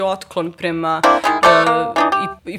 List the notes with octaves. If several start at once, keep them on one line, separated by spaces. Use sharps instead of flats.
A#3 C4 D4 E4
D#3 G#3 E4
A3 A4 C5 D5
A#3
E3 D4 D#4
G4